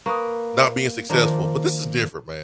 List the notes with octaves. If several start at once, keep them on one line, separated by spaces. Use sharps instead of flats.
A#3 B4 C#6 D#6
D#3 F3 A#3 D4